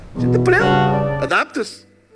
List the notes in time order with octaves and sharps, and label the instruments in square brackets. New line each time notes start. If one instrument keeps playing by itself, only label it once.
[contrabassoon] E2 [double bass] B2
[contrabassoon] G2 [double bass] C#3 D4 [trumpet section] F#4 F5 F#5
[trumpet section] D5